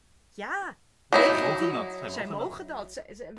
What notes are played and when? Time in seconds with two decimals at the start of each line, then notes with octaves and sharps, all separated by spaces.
1.13 F#3 D#4 E4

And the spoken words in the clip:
Ja. Ja, zij mogen dat. Zij Zij mogen dat.